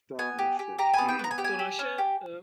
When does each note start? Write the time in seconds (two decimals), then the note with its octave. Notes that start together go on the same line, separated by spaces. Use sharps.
0.19 B3 G#5
0.39 G4
0.59 G4
0.78 G4 A#5
0.94 B3 G#5
1.08 G5
1.19 B3 A#5
1.31 G#5
1.38 G4 G5
1.44 G#5
1.59 G4
1.79 C#4
1.98 G4